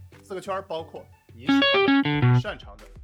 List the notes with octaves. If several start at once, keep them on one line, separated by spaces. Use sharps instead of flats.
C#4
C#5
G4
C#4
D3
B2